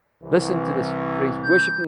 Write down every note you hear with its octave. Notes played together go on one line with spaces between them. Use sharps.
C2 E3
G6